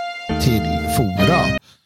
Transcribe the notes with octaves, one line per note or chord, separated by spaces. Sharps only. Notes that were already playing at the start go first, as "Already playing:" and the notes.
Already playing: F5
D#2 D#3 A3
C2 C3 G3 D#5